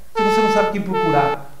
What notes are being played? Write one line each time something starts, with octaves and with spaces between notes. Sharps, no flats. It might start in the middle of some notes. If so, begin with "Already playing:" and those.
A4
A4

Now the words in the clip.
Se você não sabe quem procurar.